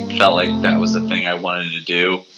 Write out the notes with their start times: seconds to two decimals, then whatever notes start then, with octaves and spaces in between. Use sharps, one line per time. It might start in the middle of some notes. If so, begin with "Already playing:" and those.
Already playing: G2 A#3
0.28 F2 C3 A3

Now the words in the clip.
felt like that was the thing I wanted to do.